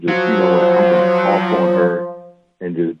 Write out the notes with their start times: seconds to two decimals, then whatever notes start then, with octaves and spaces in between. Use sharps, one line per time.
0.08 F3 F#3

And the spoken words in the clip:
just you know what, I'm gonna cough on her and just